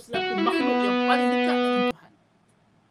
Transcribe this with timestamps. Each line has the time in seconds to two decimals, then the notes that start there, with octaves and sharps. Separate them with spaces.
0.15 F#4
0.38 E4
0.46 F#4
0.53 E4
0.61 B3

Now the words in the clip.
selaku makhluk yang paling dekat dengan Tuhan.